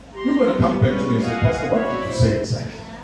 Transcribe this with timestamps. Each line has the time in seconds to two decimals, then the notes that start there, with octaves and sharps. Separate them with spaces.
0.12 G4 A#5 C6
0.49 G3 B3
0.86 G3 G#3 C#4 F4 G4 B4
1.18 A3 D#5 F5 F#5 G#5
1.73 F#4 C#5 D5 E5 B5
2.08 E4 C5